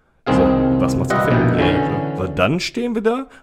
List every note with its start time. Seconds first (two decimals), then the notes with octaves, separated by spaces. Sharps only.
0.27 C2 D#3 C4 G#4 F5
1.10 G3 F4 B4 D#5 E5 F#5
1.31 A#1 B2 D#3 E4 G5
1.59 D3 E3 C#4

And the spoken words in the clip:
So, und das macht's gefährlich. ja, klar. Weil dann stehen wir da,